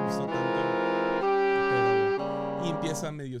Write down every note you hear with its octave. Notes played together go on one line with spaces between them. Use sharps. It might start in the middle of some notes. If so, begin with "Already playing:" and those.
Already playing: C#3 F3 G#3
E3 G#3 C4 F4 A#4
G3 C#4 G4
C#3 G3 A#3